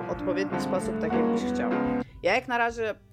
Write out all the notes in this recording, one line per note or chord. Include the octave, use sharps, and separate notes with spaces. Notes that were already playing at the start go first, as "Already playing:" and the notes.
Already playing: C2 A#2 F3
D4
G2 D3 F3 G#3 C4
A3
G2 E3 G#3 A#3 C#4 F#4
B3
C#2 C#3 F3 G#3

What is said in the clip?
odpowiedni sposób, tak jakbyś chciał. Ja jak na razie